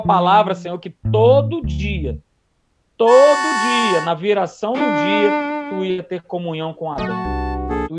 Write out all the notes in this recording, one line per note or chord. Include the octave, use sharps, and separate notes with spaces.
F3
A2
D2
F#4 A5
D4
F#3 A3 F#4 D#5
A5
C2 G2
A#1 G#4 A4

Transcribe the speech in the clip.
palavra, Senhor, que todo dia todo dia, na viração do dia, tu ia ter comunhão com Adão. Tu